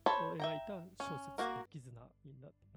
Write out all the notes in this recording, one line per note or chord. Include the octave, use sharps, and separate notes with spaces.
A4 C5 C#5 A5 B5
E5 G5 A#5
C#4
A#3 F#4 A#4